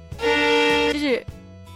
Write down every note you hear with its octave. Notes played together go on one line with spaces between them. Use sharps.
D4 A#4